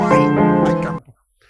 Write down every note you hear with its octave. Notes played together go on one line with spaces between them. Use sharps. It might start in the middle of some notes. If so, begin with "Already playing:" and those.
Already playing: F3 G#3
D3 C5 C6
F3 G#3
E3